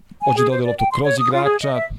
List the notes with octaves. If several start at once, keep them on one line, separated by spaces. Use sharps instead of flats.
G#5
G#4
C5
D5
G5
C6
C#5
D#6
F4
G#4
D#5
E5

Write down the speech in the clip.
hoće da ode loptu kroz igrača,